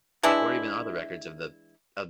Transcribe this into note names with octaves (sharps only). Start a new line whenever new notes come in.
E3 G#3 D4 E4